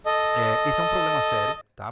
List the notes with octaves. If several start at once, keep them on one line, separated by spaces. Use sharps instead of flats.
A4 D#5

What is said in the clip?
é, esse é um problema sério, tá?